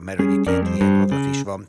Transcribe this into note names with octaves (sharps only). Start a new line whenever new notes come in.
G3 C#4 G#4
F2 C#4 A#4 D5
G3 C5
G2
C#3